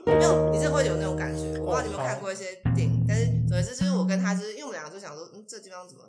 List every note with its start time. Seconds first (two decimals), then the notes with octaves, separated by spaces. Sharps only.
0.07 D#2 B2 D#3 A#4
2.65 D#1 A#2 E3 C4
3.81 F#3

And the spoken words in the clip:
没有，你是会有那种感觉。我不知道你有没有看过一些电影，但是总之就是我跟他就是，因为我们两个就想说，嗯，这地方怎么？